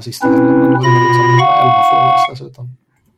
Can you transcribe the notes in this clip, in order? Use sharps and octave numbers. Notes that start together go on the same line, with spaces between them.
C4 C#4 E4 B4
B2 F4 B5 A#6
F5 F#5 C#6